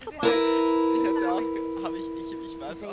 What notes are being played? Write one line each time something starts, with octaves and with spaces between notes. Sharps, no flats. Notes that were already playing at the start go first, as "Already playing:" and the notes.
E4 A#4 B4